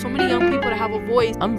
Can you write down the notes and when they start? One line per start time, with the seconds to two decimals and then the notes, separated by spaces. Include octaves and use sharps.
0.19 F#4
0.30 F4
0.40 F4
0.51 C#4
0.62 G#4